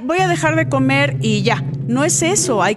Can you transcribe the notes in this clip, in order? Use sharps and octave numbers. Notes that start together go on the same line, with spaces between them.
D#3
C#3
B2
B2
C#3
B2
C#3
E3
F#3
F#3
E3
G#3
A#3
E4
F#4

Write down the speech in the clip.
voy a dejar de comer y ya, no es eso, hay